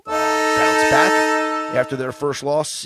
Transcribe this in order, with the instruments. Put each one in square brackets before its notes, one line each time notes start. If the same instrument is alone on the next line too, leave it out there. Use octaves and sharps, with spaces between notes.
[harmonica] D#4 A4 E6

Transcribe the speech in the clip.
uh, bounce back after their first loss